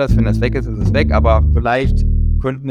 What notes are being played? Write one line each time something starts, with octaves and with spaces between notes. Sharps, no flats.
A1 A2
G1 D2
D#1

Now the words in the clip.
das, wenn das weg ist, ist es weg, aber vielleicht könnten